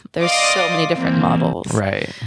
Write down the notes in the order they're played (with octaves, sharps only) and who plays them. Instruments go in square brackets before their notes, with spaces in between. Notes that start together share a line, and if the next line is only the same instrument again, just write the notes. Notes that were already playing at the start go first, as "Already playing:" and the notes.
[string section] D5 D#5 F5 C6 D6 D#6
E3 A#3 C4